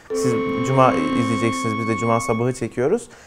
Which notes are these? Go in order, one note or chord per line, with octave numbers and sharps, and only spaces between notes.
C4 A4 C#6